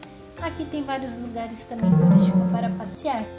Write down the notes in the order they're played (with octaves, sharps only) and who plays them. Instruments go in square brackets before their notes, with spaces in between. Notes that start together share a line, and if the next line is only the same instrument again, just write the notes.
[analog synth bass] F#3
D#3
F3
G3
F#3